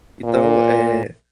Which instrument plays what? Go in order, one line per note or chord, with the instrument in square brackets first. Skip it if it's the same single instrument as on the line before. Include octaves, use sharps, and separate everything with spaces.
[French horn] A#2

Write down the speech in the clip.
Então, é,